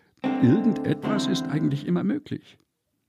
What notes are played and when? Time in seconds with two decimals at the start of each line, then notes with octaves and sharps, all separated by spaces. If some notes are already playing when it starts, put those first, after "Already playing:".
0.24 D2 D3 G#3 C4
1.03 E2 D3 G#3 C4 E4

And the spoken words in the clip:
Irgendetwas ist eigentlich immer möglich.